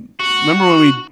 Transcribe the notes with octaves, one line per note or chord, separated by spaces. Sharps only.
F#4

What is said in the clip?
remember when we